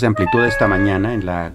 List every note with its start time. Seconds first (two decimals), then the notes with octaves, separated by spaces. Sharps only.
0.15 D#5
0.26 A5
0.37 G#5
0.47 C#5